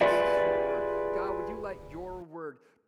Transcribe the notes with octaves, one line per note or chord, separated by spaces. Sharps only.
F4 G4 G#4 B4 D5 E5